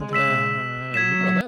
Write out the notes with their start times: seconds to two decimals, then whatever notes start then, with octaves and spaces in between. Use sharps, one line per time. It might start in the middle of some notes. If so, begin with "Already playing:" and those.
Already playing: G#3
0.13 E6 B6 E7
0.94 F#3 G#6 B6 E7